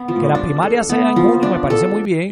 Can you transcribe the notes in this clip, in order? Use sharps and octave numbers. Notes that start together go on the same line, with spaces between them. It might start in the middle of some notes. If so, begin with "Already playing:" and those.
Already playing: B3
F3
D4
A4
B3
F3
D4
A4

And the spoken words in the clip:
Que la primaria sea en junio me parece muy bien.